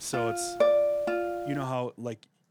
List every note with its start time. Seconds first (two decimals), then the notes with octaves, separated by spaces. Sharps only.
0.14 F4
0.60 D5
1.07 F4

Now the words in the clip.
So it's, you know how like